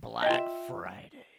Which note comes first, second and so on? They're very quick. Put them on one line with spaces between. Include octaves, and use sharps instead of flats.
D#5 G5 F4 E5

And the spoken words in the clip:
Black Friday.